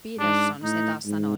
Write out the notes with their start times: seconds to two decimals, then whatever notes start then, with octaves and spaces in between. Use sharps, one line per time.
0.19 G#2 D4
0.63 A2 D#4
1.05 G#2